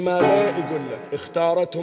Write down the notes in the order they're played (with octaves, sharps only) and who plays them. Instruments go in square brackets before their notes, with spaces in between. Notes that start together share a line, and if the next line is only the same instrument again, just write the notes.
[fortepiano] A#1 C#3 A4 D#5 F#5 G#5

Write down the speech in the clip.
ماله يقول لك اختارته